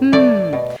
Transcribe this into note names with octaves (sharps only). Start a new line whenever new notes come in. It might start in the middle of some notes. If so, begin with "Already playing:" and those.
Already playing: A2
A3 D5
B2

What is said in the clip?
음,